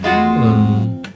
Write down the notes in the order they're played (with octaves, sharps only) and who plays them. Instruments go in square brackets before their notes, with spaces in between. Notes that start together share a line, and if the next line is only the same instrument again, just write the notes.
[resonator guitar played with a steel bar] F#3 G#3 F4 F#4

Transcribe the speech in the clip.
嗯，